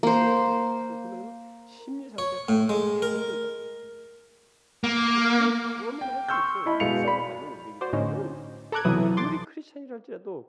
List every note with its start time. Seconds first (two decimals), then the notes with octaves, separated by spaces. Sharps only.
0.03 A#3 C5
2.18 C#5
2.49 A2
2.69 G#3
3.02 A#4
4.84 A#3
6.01 G5
6.28 C6 C#6 E6 F6 G6
6.66 E4 D#5 A5 B5
6.80 B2 G#3 F5 C#7 F7
7.04 D5 B5
7.81 F#4 C5 D5
7.93 A2 D3 C#4 D#4
8.72 A4 A#5 D6 F#6 G#6
8.85 B1 C3 E3 F#3 E4 D#6
9.17 C6 D6 A6